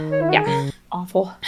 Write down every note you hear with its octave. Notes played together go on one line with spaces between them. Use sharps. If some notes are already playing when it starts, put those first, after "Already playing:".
Already playing: D#3
C#5
E4
F#4
G#4
C#3 A#4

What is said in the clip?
Yeah. Awful.